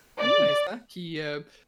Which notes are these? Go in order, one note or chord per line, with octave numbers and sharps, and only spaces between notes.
D5